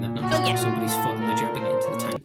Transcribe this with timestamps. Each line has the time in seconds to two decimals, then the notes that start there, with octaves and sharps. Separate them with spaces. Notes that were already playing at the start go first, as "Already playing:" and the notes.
Already playing: A#2
0.22 F#4
0.54 A2 F4
0.87 A4
1.21 A#2 A#4
1.53 C5
1.85 A#2 C#5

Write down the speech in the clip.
They've not just Oh, yeah. got somebody's foot and they're jabbing it into the tank.